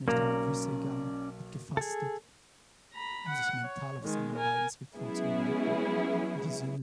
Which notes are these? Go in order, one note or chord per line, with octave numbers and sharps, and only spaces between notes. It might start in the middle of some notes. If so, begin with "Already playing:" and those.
B1 A#3 C#4 D5 A#5
G#4 A4
A#5 B5
F#5
C#5
D#3 G#3
A#4 G#5
F#3 G#3 B3 C#4 E4 G#4